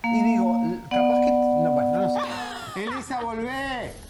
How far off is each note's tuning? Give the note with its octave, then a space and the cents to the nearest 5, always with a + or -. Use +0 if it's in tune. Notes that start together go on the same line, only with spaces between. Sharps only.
A#3 -10 F5 +10
B3 +0 D5 +15 F#5 +0